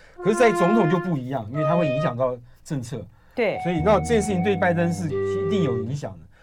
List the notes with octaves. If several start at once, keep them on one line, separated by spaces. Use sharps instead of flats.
F4
D#5
F#5
E2 D#3 A#3
G2
G4